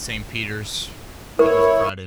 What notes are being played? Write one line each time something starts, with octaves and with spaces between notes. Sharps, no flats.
E4 A#4 C#5